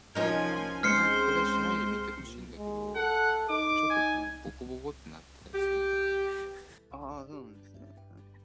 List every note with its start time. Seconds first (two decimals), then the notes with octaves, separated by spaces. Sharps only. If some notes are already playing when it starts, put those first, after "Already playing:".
0.15 F3 C#4 D#4 A#4 G#5
0.83 G#3 C4 C5 F6 C7 C#7
2.57 G#3
2.96 A4 F#5
3.50 D#4 D6
3.90 G#5
5.53 G4